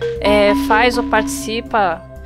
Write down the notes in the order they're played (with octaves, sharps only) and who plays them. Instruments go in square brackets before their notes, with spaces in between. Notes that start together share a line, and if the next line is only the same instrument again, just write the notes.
[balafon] A#4
C#4
C#4
A#4
C#4
C#4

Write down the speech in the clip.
é, faz ou participa